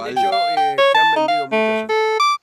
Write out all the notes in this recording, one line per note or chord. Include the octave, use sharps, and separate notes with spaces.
G5
F5
G5
C#5
A5
D#4
F5
A3
A4
D6